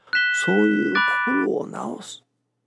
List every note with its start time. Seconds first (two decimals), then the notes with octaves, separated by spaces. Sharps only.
0.13 F#6 B6 E7 G7
0.95 B5 D6 F#6 A6 D7